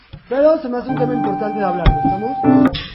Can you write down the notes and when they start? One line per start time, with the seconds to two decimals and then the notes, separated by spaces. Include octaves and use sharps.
0.89 D3 G5
2.43 C3 D4 A4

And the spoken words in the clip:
pero se me hace un tema importante de hablarlo, ¿estamos?